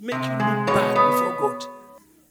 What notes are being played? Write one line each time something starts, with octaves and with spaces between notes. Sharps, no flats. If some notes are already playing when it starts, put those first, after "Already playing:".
C3
G#3
B2 C#5
B3